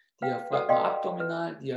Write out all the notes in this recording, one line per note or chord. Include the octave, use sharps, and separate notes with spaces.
B4 F5 G5
F#4 A4 B4 D5 F#5
F#4 D5 D#5 F5 G5 C6
B4